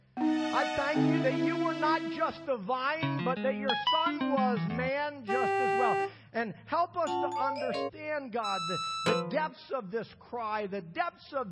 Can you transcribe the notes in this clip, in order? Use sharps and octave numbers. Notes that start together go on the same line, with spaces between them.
B3 D#4 D#5 F#5 A5
D3 C4 D#4 E4
C#3
F3
G#3
G#5
B5
D4
C4
G#3
E3
E2
G4
C#4 F4 F#5 A5
C#5 A5
D5 D#5 F5
C#4 G#4 A#4 C#5 F5 C6
E6
F3 B4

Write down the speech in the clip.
I thank you that you were not just divine, but that your son was man just as well. And help us to understand, God, the, the depths of this cry, the depths of